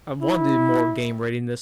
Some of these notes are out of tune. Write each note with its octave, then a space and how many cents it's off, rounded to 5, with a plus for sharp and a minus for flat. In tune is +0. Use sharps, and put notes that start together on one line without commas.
E4 -20